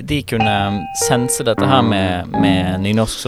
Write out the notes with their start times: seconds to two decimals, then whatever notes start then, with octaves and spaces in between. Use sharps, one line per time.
0.40 G5 D#7 F7
1.02 A#4
1.58 G2
2.34 A1 F#2 G#5